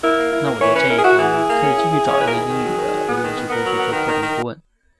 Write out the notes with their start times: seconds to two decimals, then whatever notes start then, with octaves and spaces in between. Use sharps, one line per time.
0.03 E4 A#4
0.18 A#3
0.32 E4
0.47 A#3
0.61 E3 C#5
0.76 C#4 B4
0.90 E4 A#4
0.98 G#4
1.04 E4 F#4
1.18 E3 G#4
1.33 E4
1.48 A#3
1.62 C#4
1.76 E4
1.91 E4
2.05 C#4
2.13 C#5
2.19 E4 B4
2.27 A#4
2.34 D#3 G#4
2.49 D#3
2.63 F#3
2.77 D#3
2.92 F#3
3.06 B3
3.21 D#3
3.35 B3
3.50 B3 A#4
3.64 F#3
3.79 B3
3.92 D#3
4.08 D#3
4.21 D#3